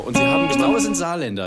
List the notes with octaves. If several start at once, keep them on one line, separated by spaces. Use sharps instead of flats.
C#4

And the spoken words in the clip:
Und sie haben Ich gemacht. glaube, es sind Saarländer.